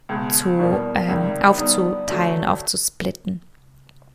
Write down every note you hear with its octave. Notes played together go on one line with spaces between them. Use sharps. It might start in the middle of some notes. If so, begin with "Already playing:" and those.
C#2 B2 G#3
E2 B2 G3 A#3
C#2 C3 D#3 G3
D3 G3 B3 D#4
D2 D3 F#3 A3